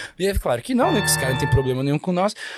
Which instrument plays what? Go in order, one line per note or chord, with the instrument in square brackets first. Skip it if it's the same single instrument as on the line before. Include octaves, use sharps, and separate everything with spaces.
[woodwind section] E2 A#2 D#3 [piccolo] A5